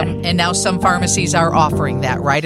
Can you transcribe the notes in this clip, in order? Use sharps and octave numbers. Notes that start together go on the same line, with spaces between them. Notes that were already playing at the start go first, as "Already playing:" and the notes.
Already playing: G1 G2 G3 A#3
G1
G2
G3
A#3
G1 G5
G2
D3
F3
G1
G2
D3
F3